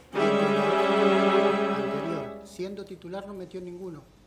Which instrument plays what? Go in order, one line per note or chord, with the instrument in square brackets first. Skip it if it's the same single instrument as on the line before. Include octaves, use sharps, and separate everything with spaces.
[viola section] G3 G#3 C#4 G#4 E5